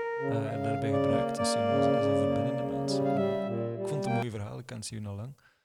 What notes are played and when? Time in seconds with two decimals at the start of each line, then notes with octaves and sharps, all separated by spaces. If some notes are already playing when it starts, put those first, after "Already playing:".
Already playing: A#4
0.19 C#3
0.44 E5
0.48 C#3 F5
0.78 C#3
0.92 D5
1.08 A#3
1.38 A#3 D5
1.68 C#3
1.97 C#3
2.27 A#3
2.57 C#3
2.87 G3
3.05 F5
3.16 G3 E5
3.46 A#2
3.77 G3
4.06 A#3 G5